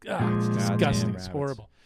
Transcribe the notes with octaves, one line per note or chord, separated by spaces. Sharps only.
A#2 F3 G#3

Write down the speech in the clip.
Ah, it's Goddamn disgusting. It's rabbits. horrible.